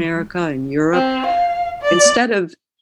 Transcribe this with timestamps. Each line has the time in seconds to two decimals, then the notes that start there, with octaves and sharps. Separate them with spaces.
0.93 C4
1.27 F5
1.82 D5